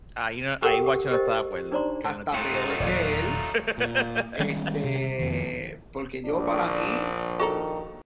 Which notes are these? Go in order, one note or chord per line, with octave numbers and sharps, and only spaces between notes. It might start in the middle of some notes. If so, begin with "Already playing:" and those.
G4 A4 A#4 F#5 G5
G4 G#5
G4 A#4 C5 D#5
D4 D#4 C5 D5 A#5 C6
F#2 A3 D#4 F4 F#4 G5 C6 C#7
D#1 E2 F#3 A#3 D5
A#2
D#3 G3 G#3 C#4
C3
F2 D#3
A#1 D4
D#3 F#4 A4 A#5